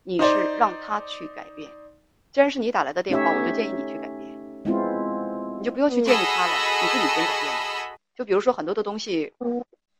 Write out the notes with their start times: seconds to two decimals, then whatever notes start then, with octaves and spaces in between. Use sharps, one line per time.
0.19 D#4 C5 D5
3.09 A3 C#4 D#4 G4 C#5 E5
4.65 G#3 B3 C4 E4 F4
6.06 F#4 G#4 A4 D#5 B5 E6